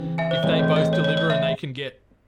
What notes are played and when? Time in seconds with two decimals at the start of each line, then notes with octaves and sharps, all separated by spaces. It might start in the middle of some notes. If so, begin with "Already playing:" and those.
Already playing: C#3 E3 C4
0.18 E5 G#5
0.31 C5
0.43 A2 E3 G#3 C4 C#5
0.59 C#5
0.76 D#5
0.93 C#5
1.04 C#5
1.17 C#5
1.30 E5